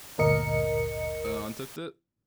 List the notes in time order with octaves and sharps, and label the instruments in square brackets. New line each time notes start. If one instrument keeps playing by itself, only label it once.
[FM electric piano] G1 D2 A#2 A#4 D#5 C#7